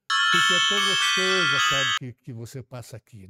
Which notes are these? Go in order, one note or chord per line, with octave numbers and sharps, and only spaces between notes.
C#6 E6 F6 G#6 A6
F#6 A6 C#7 E7 F#7 G7
D6 C#7 E7 G7
D6 F#6 G6 B6 D#7
F6
D#6 G#6 F#7 G7